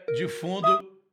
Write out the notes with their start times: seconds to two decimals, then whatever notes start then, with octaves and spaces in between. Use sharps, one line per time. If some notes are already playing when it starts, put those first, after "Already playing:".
0.08 A#4
0.64 E5 D#6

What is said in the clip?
de fundo